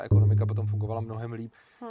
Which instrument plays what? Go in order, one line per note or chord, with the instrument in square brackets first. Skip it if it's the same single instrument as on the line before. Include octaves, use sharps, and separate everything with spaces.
[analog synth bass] G#2